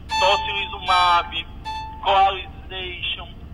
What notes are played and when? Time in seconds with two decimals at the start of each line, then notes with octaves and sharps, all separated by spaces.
0.10 A5
0.87 G5
1.65 A5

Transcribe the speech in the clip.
Tocilizumab, Coalization,